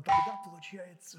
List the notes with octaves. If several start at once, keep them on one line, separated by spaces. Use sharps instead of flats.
G5 B5